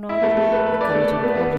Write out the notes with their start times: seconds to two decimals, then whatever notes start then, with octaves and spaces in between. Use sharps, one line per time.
0.09 E4
0.23 A3
0.37 A3
0.52 B4
0.66 B4
0.81 D5
0.95 A3
1.09 D5
1.23 B3
1.38 B3